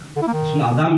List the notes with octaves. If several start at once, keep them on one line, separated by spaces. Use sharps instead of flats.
D3
E4
A#3
D#3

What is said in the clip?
Şimdi adam